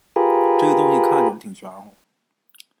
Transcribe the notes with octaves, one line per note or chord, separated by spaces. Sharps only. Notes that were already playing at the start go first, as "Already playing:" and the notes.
F4 G4 G#4 A#4 B4